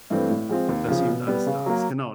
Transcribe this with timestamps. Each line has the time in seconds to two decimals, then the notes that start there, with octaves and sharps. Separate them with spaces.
0.10 G2 E3 A3 C4
0.30 A2
0.49 F3 G#3 C4 F4
0.69 D#2
0.88 C#3 F3
1.08 B2
1.27 G3 B3
1.46 C#3
1.66 F#3 A#3